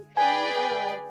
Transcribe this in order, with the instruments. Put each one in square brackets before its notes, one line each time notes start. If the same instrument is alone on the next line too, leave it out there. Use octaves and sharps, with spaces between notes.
[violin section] G#4 B4 D5 G5 [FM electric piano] G#5